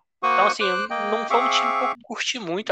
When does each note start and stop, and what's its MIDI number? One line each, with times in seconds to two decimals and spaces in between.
0.23 0.52 58
0.23 0.52 66
0.23 0.52 72
0.23 0.52 78
0.23 0.52 85
0.23 0.52 87
0.61 0.85 72
0.61 0.85 86
0.61 0.85 90
0.90 1.27 58
0.90 1.27 75
0.90 1.27 79
1.30 1.92 60
1.30 1.92 68
1.30 1.92 76
1.30 1.92 77
1.30 1.92 85
1.30 1.92 86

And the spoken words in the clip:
então, assim, não foi um time que eu curti muito.